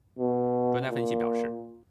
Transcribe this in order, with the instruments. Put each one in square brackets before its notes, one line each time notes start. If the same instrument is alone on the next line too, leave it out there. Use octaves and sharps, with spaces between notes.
[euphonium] B2
A#2